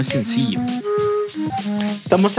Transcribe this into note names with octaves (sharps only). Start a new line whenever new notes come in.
C#5
A#3
B3
G#4
D#4
G5
G#3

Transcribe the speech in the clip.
es sencillo. Estamos